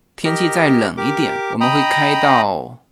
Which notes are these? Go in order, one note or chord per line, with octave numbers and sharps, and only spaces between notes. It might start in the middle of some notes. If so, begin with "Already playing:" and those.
G4 A#4 D#5
G4 A#4 D6
D#5 G5 A#5 B5 D#6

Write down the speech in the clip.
天气再冷一点，我们会开到。